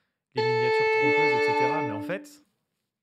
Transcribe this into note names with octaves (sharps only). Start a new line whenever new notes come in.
A4
D4